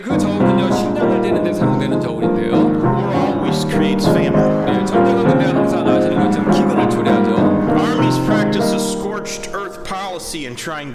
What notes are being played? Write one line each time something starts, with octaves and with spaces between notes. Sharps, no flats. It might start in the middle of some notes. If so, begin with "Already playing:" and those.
G1 G2 D#3
C#2 C3 G3 C4 F4
C2 A#2 G#3
A#2 G3 A#3 D#4
G2 F3 G#3 D#4
C#2 C3 D#3
F2 D#3 G#3
G2 F3 A#3
A#1 G#2 D#3 A#3
C#2 C3 F3 C4 F4
G#1 G2 G3 C#4 F4
D#2 D#3 G3
G2 D#3 G3 A#3
F1 D#2 C#3 F3 G#3
G#1 G#2 D#3 G#3 C4
G#1 G#2 G3
A#2 G3 A#3 C#4 F4
D#2 C#3 F3 C4
A#2 G#3 C#4
G#2 F3 G#3 C4 D#4
A#1 G#2 G3
G#1 G#2 G3 C#4 F4
C2 A#2 G#3 D#4
G#2 G3 A#3 F4
G1 G2 D#3 G#3
G2 D#3 A#3
F2 C3 D#3
C#2 C3 D#3 G#3
G3 A#3 D#4